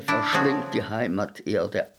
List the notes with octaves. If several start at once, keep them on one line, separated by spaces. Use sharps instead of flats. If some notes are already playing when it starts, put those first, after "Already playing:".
Already playing: C#3
D4 E4
C#3 F3 A3 F#4 G#4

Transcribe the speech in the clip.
verschlingt die Heimaterde